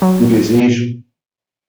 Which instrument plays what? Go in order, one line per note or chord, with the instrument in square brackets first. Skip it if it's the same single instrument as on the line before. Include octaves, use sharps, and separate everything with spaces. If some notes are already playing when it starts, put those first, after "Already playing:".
[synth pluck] F#3